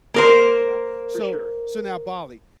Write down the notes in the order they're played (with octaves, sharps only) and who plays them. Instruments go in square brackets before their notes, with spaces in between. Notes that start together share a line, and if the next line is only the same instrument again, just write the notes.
[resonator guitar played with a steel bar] A#3 A#4 C5